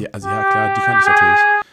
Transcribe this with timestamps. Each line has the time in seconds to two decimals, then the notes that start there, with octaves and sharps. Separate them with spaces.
0.24 G4
1.05 G#4